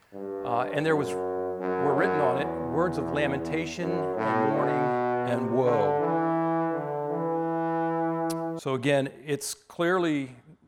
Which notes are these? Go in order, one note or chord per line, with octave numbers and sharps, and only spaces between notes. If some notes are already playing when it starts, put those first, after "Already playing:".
G2
F#2
F#2
F#2
E2
F#2
A2
B2
C3
D3
E3
D3
E3